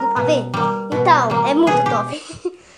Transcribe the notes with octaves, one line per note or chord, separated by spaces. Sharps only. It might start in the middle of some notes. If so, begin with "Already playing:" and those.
Already playing: G3 A#4
B2
G3 A#3
B2
G3 A#3
B2 G#4
G4